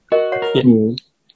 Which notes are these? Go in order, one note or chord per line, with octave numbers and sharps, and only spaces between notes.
F#4 A#4 D#5
C#5 F#5
A#4